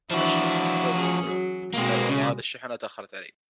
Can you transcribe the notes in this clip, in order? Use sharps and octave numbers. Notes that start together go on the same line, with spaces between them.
E3 F3 D4 E4 F#4
C#4 G#4
F#3
B2 G#3 A#3 C4
C#3